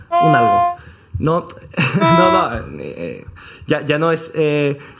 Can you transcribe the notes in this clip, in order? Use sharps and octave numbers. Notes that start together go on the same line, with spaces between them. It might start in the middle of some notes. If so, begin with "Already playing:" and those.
F4
E4